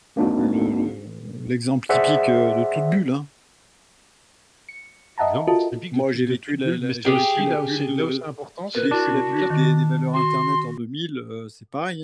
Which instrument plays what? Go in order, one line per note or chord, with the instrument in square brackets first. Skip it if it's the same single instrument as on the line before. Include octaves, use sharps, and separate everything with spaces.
[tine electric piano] G#3 A#3 C4 D4 D#4 F#4
G#4 C5 D5 E5 F#5
[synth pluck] C#7
D#5 E5 F#5 A5 A#5
F4 F#4 A4 A#4 D#5 A5
[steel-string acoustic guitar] G4 G#4 G5
[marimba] A#4 [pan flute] B4
[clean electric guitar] D4 [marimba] E4 [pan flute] F#4
[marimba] D#3
[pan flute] F#4 [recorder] C6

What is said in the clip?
le- le- l'exemple typique euh, de toute bulle. Hein. Exemple typique. de Moi, j'ai vécu la- bulle, la- c'est aussi la là où c'est de- important, J'ai vécu la bulle des, des valeurs Internet en 2000, euh, c'est pareil.